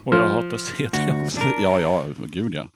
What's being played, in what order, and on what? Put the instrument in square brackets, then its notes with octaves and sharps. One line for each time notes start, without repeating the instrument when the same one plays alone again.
[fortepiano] F3
[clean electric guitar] D2 F#4
D4 A#4